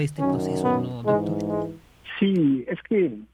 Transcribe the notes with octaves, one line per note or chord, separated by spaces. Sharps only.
F#2 D#3 C#4
B3
G#2 E3 G#3
G#3